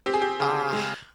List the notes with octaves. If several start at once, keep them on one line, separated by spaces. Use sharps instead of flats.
C4 G4
G#4
G4
C#3
G#3